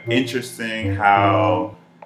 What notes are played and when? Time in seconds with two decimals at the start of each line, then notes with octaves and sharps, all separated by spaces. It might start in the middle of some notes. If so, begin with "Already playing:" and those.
0.07 A#2
0.82 G2
1.17 A2
1.20 G#2